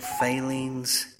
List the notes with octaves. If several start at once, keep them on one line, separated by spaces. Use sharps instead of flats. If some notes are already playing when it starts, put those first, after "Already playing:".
F#5
G#5
A5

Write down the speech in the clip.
failings,